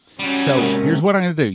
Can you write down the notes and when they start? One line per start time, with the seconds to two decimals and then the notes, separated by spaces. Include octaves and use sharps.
0.19 F#3 G3 C#4
0.56 D#2 G#2 C3 A#4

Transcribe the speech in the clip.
So here's what I'm going to do.